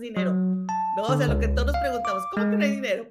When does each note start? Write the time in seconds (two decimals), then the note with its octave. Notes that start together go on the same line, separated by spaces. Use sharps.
0.17 F#3
0.69 A5
1.09 D3
1.28 C#2
1.74 F5
2.05 D6
2.37 G#3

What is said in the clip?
dinero. ¿no? O sea, lo que todos nos preguntamos, ¿cómo que no hay dinero?